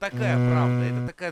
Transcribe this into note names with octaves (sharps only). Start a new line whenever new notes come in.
B2